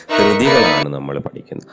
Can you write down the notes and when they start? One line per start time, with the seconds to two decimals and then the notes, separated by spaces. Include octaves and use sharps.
0.10 D#4 A#4 E5 C#6 F#6
0.44 A#3 D#4 B4 D5 E5 C#7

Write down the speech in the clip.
കൃതികളാണ് നമ്മൾ പഠിക്കുന്നത്.